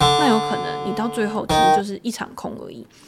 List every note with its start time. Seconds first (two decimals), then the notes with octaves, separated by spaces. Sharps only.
0.01 D3
1.50 D#3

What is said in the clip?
那有可能你到最后其实就是一场空而已。